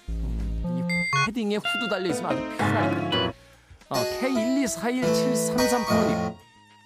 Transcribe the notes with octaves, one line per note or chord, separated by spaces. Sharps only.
A1
F3
C7
C#3 C#6 F#6
F5
A3 B3
C4 D#4
F#1 G#2 C3 A3 G#5 A6
D3 F3 C#4 E4 F4
F2 A#2 F#3 B4
F#4 G#4 D#5 A5
E4
E3 A3
B4 D#5 G5 A#5 C#6
F2 A2 D#5 C#6